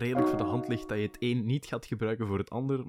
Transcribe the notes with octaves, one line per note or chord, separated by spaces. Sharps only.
D#4 F#4 C#5 F5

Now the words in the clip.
redelijk voor de hand ligt dat je het een niet gaat gebruiken voor het ander,